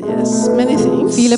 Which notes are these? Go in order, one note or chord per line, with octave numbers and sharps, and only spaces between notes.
G#3
B2 A3
A3
B2 B3
B3
A3
C3 F3 G#3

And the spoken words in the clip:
yes, many things. Viele